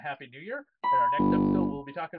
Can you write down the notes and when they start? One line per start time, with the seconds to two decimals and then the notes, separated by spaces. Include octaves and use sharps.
0.84 B5
1.19 G1